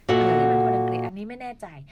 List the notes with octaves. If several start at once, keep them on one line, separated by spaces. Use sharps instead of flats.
A#2 F#4 A4 E5 F#5